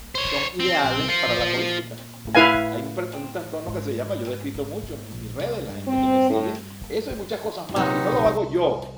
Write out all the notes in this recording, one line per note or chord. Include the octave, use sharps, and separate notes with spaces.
C5 C#5
C4
F4 C5
E4 B4 F5 G#5
C4
A2
C3 F#3 D#4 B4 F#5 G5 C6